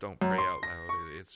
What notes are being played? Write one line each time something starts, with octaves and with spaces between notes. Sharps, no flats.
F#2
C6
A#6
C#6